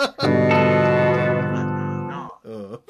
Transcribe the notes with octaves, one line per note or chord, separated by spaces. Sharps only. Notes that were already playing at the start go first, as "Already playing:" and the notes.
G#2 B2 D3 G3
F3 B3 A4